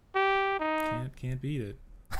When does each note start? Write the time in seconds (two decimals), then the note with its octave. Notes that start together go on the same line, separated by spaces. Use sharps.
0.15 G4
0.60 D#4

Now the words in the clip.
can't can't beat it.